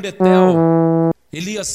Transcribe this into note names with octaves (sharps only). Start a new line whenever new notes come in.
F#3
E3